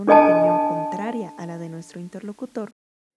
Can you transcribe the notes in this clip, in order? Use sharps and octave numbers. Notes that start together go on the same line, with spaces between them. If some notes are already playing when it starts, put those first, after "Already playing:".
D4 A4 D#5 G#5 A5